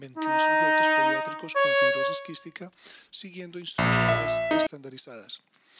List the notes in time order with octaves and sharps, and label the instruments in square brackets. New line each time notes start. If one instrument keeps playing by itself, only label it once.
[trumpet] D#4
C#5
[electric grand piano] A#1
E5
D#4